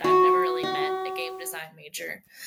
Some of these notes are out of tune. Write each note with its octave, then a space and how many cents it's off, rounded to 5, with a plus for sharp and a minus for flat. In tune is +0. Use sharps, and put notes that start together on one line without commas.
F#4 -5
F#4 +35